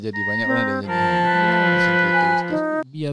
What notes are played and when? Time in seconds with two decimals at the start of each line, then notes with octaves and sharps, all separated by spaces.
0.14 A#5
0.46 C4
0.88 F3 A#4 A5
1.25 B4
2.14 G#5
2.50 D#4